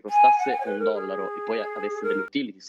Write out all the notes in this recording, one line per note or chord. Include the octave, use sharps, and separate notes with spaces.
G#5
F#5
G#5
C#5
B4
A#4
G#4
A#4